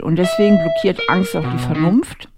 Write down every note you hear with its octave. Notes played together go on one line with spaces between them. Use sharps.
E5
A#4
B2
D#3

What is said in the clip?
Und deswegen blockiert Angst auch die Vernunft.